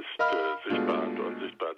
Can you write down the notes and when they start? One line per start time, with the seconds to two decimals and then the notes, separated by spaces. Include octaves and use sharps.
0.19 A#4 D#5 F5 B5 F6
0.70 B2 G#3 A3 D4 F4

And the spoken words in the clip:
ist äh, sichtbar und unsichtbar